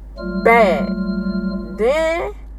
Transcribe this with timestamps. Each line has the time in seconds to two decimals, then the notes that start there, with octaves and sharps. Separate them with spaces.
0.18 F#3 G3 A3 F4 F6